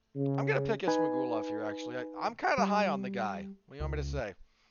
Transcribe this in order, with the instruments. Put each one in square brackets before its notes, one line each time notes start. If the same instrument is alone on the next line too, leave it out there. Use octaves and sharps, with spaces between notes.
[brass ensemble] C#3
[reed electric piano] D#4 B4 G#5
[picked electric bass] G3
C#2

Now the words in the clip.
I'm going to pick Ismagulov here, actually. I, I'm kind of high on the guy. What do you want me to say?